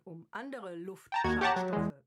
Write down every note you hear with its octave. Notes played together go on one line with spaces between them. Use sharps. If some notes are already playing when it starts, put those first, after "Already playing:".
G5 A5 A#5
D#2 F#4 G#6
G4 C#5 F#5 A5 A#5
F#3
E2 G#3